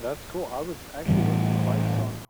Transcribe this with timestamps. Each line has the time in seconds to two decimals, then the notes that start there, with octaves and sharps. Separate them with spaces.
1.08 A2 E3 G3